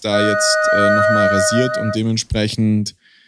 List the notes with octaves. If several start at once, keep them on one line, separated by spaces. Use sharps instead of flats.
D#5 D#6 F#6